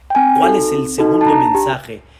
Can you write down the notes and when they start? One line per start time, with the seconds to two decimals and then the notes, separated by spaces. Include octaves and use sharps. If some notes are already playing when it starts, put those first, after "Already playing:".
0.10 G5
0.15 C4 G#5
0.43 D#4 F#4 A4
0.71 C4
0.98 D#4 F#4 A4
1.21 A5
1.26 D4 A#5
1.55 G4